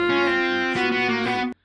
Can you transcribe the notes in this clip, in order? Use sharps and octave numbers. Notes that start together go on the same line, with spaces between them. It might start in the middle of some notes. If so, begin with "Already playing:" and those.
Already playing: F4
C#4
C4
B3 F#4
B3
A#3
B3